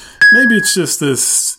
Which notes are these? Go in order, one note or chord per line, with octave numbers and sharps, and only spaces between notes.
G#6